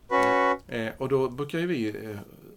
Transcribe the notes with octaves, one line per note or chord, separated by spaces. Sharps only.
C#4 F#4 B4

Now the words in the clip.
Mm. Eh, och då brukar ju vi eh,